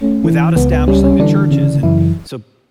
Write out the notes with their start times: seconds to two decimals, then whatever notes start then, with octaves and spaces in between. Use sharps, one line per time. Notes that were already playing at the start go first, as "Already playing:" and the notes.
Already playing: A3 C#4
0.24 E3
0.56 C#2 B3
0.72 B3
0.88 G3 C#4
1.04 C#4
1.20 D3 E3 D4
1.51 C#3
1.83 F#2 E3 E4